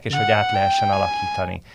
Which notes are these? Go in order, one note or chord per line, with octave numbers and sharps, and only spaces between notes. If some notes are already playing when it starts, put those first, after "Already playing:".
F#5
G5
G#5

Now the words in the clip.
és hogy át lehessen alakítani.